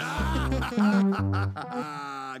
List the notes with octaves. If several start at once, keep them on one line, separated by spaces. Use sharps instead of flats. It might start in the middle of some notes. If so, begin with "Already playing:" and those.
C2
G#3
G3
G2
B3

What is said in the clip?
Ah.